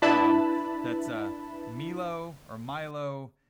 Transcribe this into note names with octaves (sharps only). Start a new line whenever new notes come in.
D4 E4 B4 A5 B5